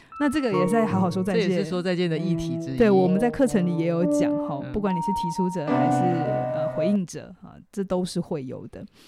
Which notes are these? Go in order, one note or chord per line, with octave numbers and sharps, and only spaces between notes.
E6
D3 A#4 C#6
A2 F3
E3
D#3
D3
D4
A#5
C3 B3 D4 F#5
D#5